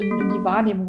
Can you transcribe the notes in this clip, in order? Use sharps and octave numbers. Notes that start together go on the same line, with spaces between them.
A4
A#3
C#4
A#3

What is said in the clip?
in, in die Wahrnehmung.